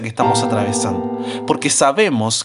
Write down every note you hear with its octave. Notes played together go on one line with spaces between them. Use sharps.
A2 A#3 B3 G4 F5 A5 A#5